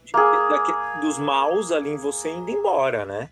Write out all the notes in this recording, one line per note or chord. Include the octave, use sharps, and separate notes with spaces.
A#3 G#4